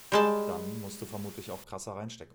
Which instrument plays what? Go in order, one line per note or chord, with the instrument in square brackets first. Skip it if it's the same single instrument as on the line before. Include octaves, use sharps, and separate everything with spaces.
[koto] G3 G#3 A5